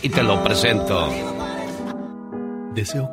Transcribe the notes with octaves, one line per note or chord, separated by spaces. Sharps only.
F2 G3